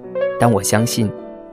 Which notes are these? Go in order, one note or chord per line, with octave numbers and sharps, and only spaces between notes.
C5
C#5